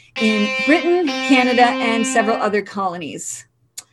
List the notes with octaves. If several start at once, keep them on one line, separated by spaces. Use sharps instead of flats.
C4
C4